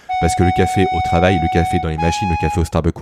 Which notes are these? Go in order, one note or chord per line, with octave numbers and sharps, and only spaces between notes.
F#5
F#5
G#5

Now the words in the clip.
Parce que le café au travail, le café dans les machines, le café au Starbucks